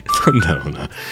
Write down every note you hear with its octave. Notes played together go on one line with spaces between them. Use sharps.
D6
E6
F#6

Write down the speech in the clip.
なんだろうな。